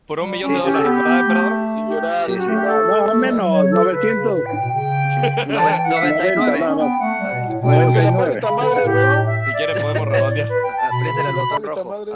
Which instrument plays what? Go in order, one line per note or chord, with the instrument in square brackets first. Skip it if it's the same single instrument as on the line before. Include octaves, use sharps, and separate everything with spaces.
[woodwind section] G3
C#4
[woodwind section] C#4 [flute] G4
[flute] A4
[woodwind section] B3 [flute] G4
[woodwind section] B3
A3
[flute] G4
[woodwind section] F#3 [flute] G4
[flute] F#4
[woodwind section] A3 [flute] G4
[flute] G4
A4
[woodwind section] A3
G3
F#3
[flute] C#5
A4
[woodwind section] C#3 [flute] B4
[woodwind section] C#3
[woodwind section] A2 [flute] B4
[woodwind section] A2 [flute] G5
[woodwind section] B2 [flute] G5
[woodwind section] C#3 [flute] G5
[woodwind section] E3 [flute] A5
[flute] G5
F#5
E5
[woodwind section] B3
C#4
C#4
[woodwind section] B3 [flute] G5
[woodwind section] A3 [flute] F#5
[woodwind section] G3
B2
A2
[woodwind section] B2 [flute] G5
[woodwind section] C#3 [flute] B5
[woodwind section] D3 [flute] B5
[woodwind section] C#3 [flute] F#5
[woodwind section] A2 [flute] G4
[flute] E5
E5
D5
[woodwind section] A2
[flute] C#5
D5
B4
G5
A5
[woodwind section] B2 [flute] B5
[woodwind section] C#3
B2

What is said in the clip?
Por un millón Sí, de sí, dólares, sí. ¿verdad, emperador? Sin llorar, Sí, sin llorar. No, sin llorar. menos, 900. Noven- 90 99. nada más. Está bien. ¿Podemos que la pague 99. esta madre, Rodo? Si quiere, podemos redondear. Apriétale el botón paga rojo.